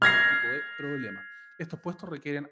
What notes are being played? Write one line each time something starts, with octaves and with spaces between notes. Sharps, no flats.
F6 G#6 A#6 C7